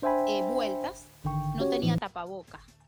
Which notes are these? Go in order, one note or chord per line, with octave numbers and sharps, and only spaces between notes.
D4 C5 E5 G5 G#5 B5
G#1 D3 D#3 G5 C#6
C#4 F#4 G4 C#5
A2 E3 F3 D#4